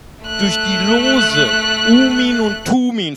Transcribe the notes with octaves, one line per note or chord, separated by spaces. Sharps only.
A3 F#6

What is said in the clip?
durch die Lose, Umin und Tumin.